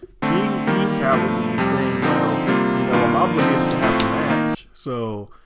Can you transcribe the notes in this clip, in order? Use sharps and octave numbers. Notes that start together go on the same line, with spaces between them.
D3 A3 C4
D#3 G3 A#3
G2 F3 A3
F2 C3 G3
D3 F3 C4 D#4
C3 G3 A#3 F4
G2 D#3 A#3 F4
D3 F3 C4 D#4
A2 A3 C4 F4
D#3 A#3 D#4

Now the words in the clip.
being being cowardly and saying, well, you know, I'm obligated to have a match, so